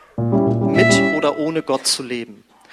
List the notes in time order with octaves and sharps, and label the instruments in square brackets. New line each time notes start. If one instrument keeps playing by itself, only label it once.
[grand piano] A#2
G3 C#4 E4
A#2
G3 C#4 E4
[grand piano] A#2 [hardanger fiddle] E5
[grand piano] G3 C#4 E4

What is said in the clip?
mit oder ohne Gott zu leben.